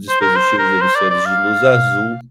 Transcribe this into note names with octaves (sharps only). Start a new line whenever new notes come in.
C5
A#4
C5
A#4
C5
D5
D5
F5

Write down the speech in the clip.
dispositivos emissores de luz azul